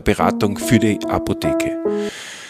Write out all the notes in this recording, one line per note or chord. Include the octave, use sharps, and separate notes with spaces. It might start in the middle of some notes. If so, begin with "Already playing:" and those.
A#3
E4
E4
E4
G#3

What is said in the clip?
Beratung für die Apotheke.